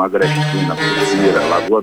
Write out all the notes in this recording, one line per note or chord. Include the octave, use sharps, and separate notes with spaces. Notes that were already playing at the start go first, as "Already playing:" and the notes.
D3
D3
D#3 G#3
D4 F#4 G4
E2
A2